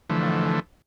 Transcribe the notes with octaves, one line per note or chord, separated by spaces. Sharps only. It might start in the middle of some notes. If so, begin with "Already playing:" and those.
D3 E3 F3 A3